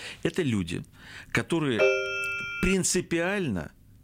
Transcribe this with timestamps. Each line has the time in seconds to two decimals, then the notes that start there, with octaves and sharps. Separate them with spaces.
1.79 G4 C5 D#5 F6 D7 E7